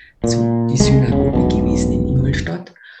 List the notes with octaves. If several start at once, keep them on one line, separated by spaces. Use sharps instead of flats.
A#2
C2 G#3
E1 C#3
E1 B1 B2